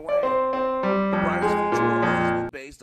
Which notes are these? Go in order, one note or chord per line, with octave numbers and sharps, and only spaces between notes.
D5
C4 C5
C4
G3
F2
G#3
A#2
F2